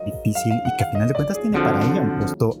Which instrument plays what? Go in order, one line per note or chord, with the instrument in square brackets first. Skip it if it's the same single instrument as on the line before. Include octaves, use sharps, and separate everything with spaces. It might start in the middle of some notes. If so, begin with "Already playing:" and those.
Already playing: [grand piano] D#5
F5
F5
F#5
F5
D#5
D5
G#4
[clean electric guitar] F2 D3 F3 [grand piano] F#4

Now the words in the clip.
difícil y que a final de cuentas tiene para ella un costo